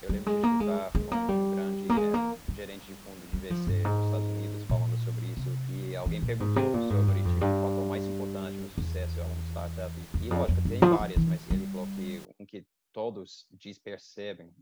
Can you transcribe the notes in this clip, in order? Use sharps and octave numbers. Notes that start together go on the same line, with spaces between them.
G3
G#3
A#3
G#3
G#3
A#3
G3
A#3
G#3
A#3
G3
G3
F3
G2
G#2
A#2
C3
E3
A#2
G#2
C3
A#2
G#2
G2
F2
G2
E2
E2
F2
F2
G2
F3
E3
F3
E3
G3